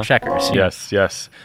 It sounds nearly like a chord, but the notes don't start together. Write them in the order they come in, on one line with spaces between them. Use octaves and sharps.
B3 F3 C#4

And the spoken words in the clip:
of checkers. Yes, yes.